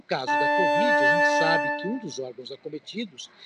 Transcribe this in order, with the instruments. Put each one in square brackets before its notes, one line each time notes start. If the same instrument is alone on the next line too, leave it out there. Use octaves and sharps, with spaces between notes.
[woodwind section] D4 A5